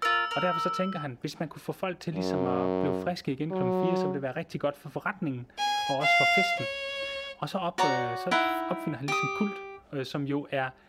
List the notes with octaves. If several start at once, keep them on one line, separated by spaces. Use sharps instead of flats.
F4 A#4 E6
A#4
F#2
F#3
G#5
F5
C#5
F#4 C#5 D5 A#5
D#4 E4 E5 F#5
G4 D#6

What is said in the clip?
Og derfor så tænker han, hvis man kunne få folk til ligesom at blive friske igen kl. 4, så ville det være rigtig godt for forretningen og også for festen. Og så, op, øh, så opfinder han ligesom kult, øh, som jo er